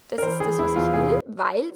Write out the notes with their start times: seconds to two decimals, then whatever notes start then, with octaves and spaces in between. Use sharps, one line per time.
0.18 A#4
0.22 E3 C5
0.40 E3 G#4
0.58 E2 E4
0.76 E2 F4
0.94 C3 G#4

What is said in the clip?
das ist das, was ich will, weil